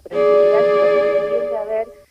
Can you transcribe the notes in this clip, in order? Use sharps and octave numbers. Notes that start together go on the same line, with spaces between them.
G#4 D5